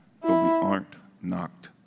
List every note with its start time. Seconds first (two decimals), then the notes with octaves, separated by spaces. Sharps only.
0.23 E4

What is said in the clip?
but we aren't knocked